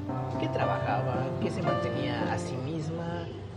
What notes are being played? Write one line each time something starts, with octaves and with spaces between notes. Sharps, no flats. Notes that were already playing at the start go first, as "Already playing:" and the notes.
Already playing: D4
C3
C3
C3 D5
C3
F3
A2
F5
F3 D5
D3
F3